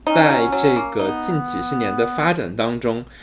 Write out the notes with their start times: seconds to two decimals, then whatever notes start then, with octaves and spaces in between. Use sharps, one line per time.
0.07 C#4 D#4
0.30 F#3
0.52 F#3
0.76 A#3
0.99 B3 D#4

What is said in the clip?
在这个近几十年的发展当中，